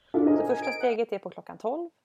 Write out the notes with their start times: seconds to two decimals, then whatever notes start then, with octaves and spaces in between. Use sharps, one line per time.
0.14 D4 E4 F4 A4
0.27 G#4 A#4 C5 D#5
0.49 G#5
0.62 D7
0.81 F#5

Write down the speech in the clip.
Så första steget är på klockan 12